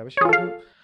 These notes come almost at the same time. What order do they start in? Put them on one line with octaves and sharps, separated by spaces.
C#5 G#4 F4 A4 F5